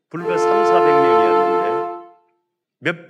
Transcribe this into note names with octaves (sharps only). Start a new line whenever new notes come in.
F4 A4